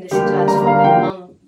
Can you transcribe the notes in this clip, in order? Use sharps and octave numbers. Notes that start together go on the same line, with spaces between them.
D3 G3 A#3 G4
D3 G3 A#3 A#5
F5
D3 F3 A#3 G5